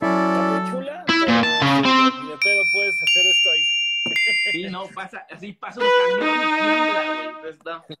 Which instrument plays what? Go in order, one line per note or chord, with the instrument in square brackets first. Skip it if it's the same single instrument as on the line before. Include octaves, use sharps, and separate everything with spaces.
[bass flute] F#3 [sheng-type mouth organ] C#4 D5 [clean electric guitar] E4 [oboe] A4
[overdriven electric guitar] E4
A#2
A5
C#3
C4
[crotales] D7
F7
C7
[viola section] B4
D#4